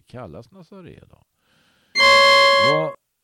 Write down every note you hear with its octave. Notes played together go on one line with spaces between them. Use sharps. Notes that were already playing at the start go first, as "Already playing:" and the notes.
C#5 C6